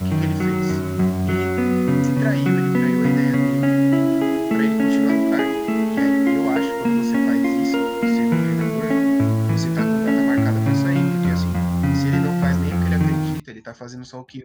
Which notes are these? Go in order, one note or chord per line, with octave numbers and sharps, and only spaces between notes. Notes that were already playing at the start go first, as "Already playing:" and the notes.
Already playing: F#2
D#3
F#3
F#2
F#2
F#3
B3
C#3
C#3
F#3
B3
C#3
C#3
C#4
E4
G#4
A3
C#4
E4
G#4
A3
C#4
F4
A#4
A#3
C#4
F4
A#4
A#3
E3
A3
C#4
A2
E3
A3
C#4
A2
C#3
F3
F2
F2
C#3
F3
F2
F2
D#3